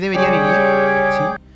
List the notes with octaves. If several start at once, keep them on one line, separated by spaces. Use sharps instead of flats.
C#3 G3 G#4 C#5 G5 D6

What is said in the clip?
debería vivir, ¿sí?